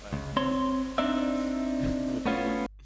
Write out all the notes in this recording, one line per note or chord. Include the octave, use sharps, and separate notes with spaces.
C#2
C4 C#5 C6
C4 D4 D#4 D5 E5
A3 B3 C#4 F4